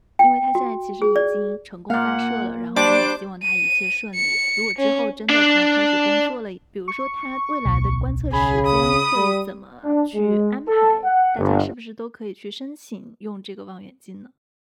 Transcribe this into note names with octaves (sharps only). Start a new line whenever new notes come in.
G5
F#4
G#4
D5
A#2 A#3 F5 F#5
G3 D4 C5 D6
D#7
C#7
C#4
D4 D5
C#6
D1 B1
C#3 G#4 B5
D#6
G3
D4
G#3
A4
F#5
G1